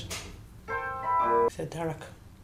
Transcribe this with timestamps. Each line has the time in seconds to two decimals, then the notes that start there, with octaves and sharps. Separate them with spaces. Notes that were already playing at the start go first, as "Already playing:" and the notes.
0.68 A4 C5 G5
1.03 E5 B5
1.19 A#2 G3 D6